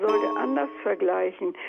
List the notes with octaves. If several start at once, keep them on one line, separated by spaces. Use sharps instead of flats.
D#4 G#4 A4 E5 A#5 C#6